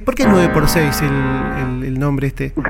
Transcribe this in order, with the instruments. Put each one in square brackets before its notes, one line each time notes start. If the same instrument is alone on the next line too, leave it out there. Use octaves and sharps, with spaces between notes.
[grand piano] C#2 A#2 G#3 C4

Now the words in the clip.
¿Por qué 9x6 el, el, el nombre este